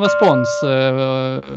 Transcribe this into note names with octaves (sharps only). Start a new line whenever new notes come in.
D5 C6 F6